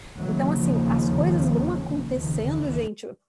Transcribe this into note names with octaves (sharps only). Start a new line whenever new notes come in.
D#2 C#3 E3 F#3
D#3 F3
D#2 C#3
D#3 F3
D3 E3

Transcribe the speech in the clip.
Então, assim, as coisas vão acontecendo, gente.